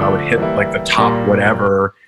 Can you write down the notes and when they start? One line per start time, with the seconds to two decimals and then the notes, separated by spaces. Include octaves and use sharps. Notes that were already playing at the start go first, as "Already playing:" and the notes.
Already playing: D3 F3 A3 D4
0.38 E3 G3 A#3 E4
0.98 A#2 G3 A#3